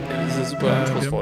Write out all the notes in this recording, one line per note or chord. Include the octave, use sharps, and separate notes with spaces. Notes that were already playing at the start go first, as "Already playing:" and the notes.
Already playing: E2 C#3 E3
E5
F#2 C#3 E3 G#3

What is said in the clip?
Es ist super anspruchsvoll.